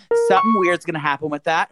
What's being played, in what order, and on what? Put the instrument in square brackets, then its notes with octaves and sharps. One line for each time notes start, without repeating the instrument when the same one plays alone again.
[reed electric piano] A#4
C#6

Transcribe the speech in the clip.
Something weird is going to happen with that.